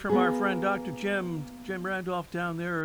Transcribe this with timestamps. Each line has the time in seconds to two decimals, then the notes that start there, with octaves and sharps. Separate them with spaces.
0.09 A#3 B3 F#4 G#4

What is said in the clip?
from our friend Dr. Jim Jim Randolph down there